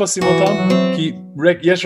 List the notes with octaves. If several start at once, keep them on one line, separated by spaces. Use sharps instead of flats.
E3 F#4
F#4
F#3
C4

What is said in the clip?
עושים אותם כי יש